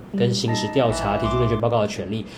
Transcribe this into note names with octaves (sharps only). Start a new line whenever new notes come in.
G3
D#4 D#5 A5
A1 E3
B1 C6 D6